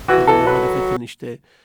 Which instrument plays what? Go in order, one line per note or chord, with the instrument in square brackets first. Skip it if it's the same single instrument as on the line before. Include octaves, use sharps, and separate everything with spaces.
[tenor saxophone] E3 [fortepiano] F#4
[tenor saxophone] E3 [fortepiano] A4
[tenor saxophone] F#3 [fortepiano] B4